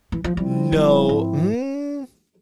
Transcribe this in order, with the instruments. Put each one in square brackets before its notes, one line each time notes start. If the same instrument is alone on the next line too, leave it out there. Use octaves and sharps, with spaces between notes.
[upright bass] E3
F3
[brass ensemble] F3 C4 E4 [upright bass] G3
[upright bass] G3
G#2